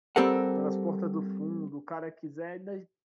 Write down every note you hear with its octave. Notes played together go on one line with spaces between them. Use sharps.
G3 C4 G4 A4 A#4 F#5